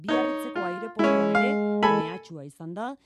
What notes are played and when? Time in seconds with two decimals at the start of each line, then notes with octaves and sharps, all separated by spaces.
0.08 D#4 C#5
0.56 F4
0.99 G#3 C#4 E4
1.35 F5
1.83 A4 G#5 B5